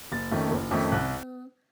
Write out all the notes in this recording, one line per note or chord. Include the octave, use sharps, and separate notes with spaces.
F#1 A6
F2 D#3 A3 C#4
F#1
F2 D#3 A3 C#4
C2 F#6